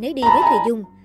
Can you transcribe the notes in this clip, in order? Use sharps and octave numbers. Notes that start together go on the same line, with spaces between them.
A#5
A5 B5
G#5 A#5